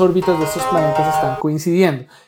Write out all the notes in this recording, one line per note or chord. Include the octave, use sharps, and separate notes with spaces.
D#3 G#4
G#3
C4
D#4
D#3
G#3